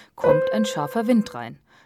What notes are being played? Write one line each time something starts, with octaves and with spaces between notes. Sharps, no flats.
B4
C5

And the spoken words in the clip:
kommt ein scharfer Wind rein.